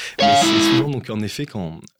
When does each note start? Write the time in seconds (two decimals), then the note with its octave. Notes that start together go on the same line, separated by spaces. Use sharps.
0.21 C#5 F5
0.42 G#3 E4